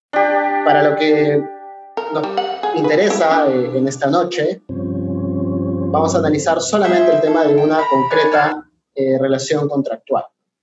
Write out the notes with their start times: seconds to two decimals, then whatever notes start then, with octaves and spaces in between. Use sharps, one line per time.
0.13 D4 G4
1.97 A#4
2.24 G3
2.37 F#5
2.63 G#4
2.84 B4
3.10 E4
3.31 D4
4.69 G2 C3 F3 C4 C#4
6.84 C4 G#4 C5 E5
7.27 A4
7.58 G5
7.79 A#5 B5
8.11 C#5 D5 F#5 G#5
8.32 C#5 D5 F5 A5